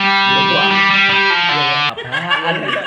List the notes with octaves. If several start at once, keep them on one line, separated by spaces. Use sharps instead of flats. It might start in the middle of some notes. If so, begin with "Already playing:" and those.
Already playing: G3
G3
G3
G3
F3
D3